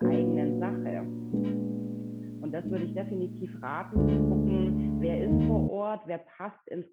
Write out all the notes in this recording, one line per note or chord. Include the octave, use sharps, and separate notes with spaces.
A#2 F#3 B3 D4
A#2 G#3 B3 D4
A#2 G#3 D#4
D2 D3 F3 G#3 D4
D#2 D#3 G#3 D#4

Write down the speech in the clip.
eigenen Sache. Und das würde ich definitiv raten, zu gucken, wer ist vor Ort, wer passt ins